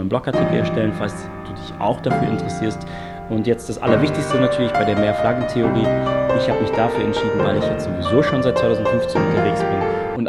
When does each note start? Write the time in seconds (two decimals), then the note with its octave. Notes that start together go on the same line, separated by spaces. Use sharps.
0.33 A1 G2 F3 D#5
2.10 F2 D3 G3 F5
3.87 G1 G2 D#3 G3 D#5
4.30 D5
4.74 F5
4.97 D#5
5.18 D#5
5.41 D#5
5.63 C2 C3 G3
5.84 D#5
6.06 D5
6.29 C5
6.51 A4
6.73 A#4
6.95 A#4
7.16 A#4
7.39 F1 D#2 D3 F3 C5
7.61 D#5
8.05 D5
8.27 D5
8.56 C5
8.85 C5
9.15 A1 G2 F3 A#4
9.37 F4
9.60 G4
9.81 A4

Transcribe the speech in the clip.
einen Blogartikel erstellen, falls du dich auch dafür interessierst. Und jetzt das Allerwichtigste natürlich bei der Mehrflaggentheorie. Ich habe mich dafür entschieden, weil ich jetzt sowieso schon seit 2015 unterwegs bin und